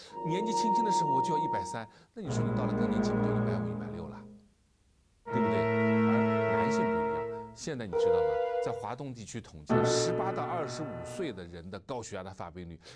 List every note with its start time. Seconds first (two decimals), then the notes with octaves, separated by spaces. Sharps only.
0.12 G#1 F#3 F4 A#4 A#5
2.26 A#1 G3 G#3
5.28 A2 A#4 E5
7.93 A#4 B4 F5
9.69 A#1 B2 F#4 A4